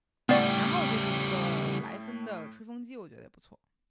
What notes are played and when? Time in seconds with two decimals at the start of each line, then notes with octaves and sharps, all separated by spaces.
0.29 A2 C#3 G3 A3 B3 D5 G5